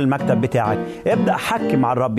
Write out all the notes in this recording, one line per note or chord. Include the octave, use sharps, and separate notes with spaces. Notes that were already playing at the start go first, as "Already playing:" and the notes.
C#3 F#3 A3
F3 A#3 D#4
D3 F#3 B3
A3 D4 G4 A#4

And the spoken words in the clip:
المكتب بتاعك. ابدأ حكي مع الرب